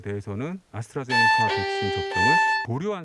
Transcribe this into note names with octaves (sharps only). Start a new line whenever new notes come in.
A5
G4
A5